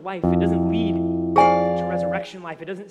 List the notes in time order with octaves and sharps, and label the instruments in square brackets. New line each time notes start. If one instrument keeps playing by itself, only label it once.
[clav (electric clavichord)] F2 [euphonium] E4
[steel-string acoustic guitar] F3 D5 F5 [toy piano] G#4 G#5